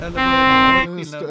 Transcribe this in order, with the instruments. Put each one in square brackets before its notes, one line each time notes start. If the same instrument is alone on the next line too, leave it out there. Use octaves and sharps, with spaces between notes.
[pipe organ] C4